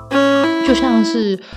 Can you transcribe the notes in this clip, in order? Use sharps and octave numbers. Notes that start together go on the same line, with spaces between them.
C#4
E4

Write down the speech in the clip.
就像是